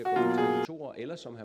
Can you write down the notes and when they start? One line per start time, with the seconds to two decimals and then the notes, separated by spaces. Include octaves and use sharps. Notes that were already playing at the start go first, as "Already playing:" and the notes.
0.05 F#4
0.16 B2 F#3 A#3 F4
0.38 G#4